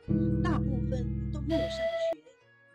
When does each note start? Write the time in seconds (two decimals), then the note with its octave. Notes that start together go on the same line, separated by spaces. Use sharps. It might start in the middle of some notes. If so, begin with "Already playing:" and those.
0.08 C2 G#2 E3
1.50 E5